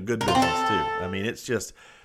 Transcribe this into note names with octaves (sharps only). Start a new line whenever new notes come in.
A#4
F4
C4
A4